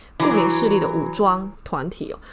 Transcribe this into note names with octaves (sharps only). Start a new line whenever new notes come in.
E3 F#3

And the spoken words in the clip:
不明势力的武装团体哦。